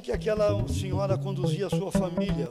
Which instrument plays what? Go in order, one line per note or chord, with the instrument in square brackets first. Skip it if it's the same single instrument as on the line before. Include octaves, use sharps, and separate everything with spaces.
[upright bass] E3
E3
[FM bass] G#2
[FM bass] A#2 [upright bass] C#3
[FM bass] E2
G2
G2
A#2
E3
D#3
E3
[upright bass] E3 [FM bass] G3
[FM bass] G3
[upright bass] E3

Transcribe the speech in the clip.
que aquela senhora conduzia a sua família.